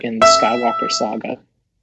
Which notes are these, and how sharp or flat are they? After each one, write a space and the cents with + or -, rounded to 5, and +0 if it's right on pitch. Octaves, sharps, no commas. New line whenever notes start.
E5 +5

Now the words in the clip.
in the Skywalker saga.